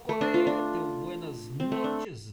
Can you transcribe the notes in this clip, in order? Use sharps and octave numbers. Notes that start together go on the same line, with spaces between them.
A3
D4
F4
D4
C4
A3
D4